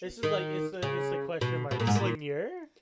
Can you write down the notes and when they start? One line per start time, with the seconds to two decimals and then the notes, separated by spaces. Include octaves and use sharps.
0.23 D#3
0.82 C#3
1.41 B2
1.71 B2
1.80 A#2
1.87 G#2
1.95 A#2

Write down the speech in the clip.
This is like it's the it's the question mark. It's like- senior.